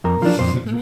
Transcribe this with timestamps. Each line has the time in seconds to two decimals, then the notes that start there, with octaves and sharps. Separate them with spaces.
0.04 F2 A#4
0.22 F3 D4
0.39 F2 C5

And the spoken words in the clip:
Nicht?